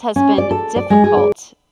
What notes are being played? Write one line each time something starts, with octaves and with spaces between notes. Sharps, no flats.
C#4
D5
A4
D5
G#3
G#4
D5